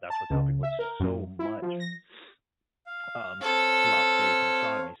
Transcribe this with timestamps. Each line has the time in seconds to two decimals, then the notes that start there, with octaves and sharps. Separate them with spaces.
0.10 A5
0.30 C#2
0.63 E5
0.79 A#4
1.00 F#2
1.39 E4
1.62 F3
1.80 A#6
2.86 F5
3.41 C4 A4 C#5 F5